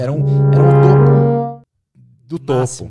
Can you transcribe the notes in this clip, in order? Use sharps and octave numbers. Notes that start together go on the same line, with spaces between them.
C#2 C#3 G3
F4 G#4
A#3